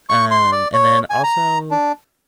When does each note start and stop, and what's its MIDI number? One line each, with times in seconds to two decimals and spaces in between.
0.09 0.25 85
0.31 0.51 84
0.52 0.68 74
0.74 0.99 73
1.10 1.22 80
1.24 1.58 82
1.71 1.92 62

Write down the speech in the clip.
Um, and then also